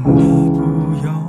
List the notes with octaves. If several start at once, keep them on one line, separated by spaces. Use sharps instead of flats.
C#2 C#3 E3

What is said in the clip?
你不要